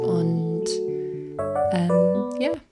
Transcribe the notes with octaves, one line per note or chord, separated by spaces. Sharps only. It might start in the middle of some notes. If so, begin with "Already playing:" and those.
Already playing: B2 F#4 A4
A3
A3
F#3
D3
D3
G2 C#5 E5
D5 F#5
G2
F#3 B4 D5
B3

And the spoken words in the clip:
Und ähm, ja,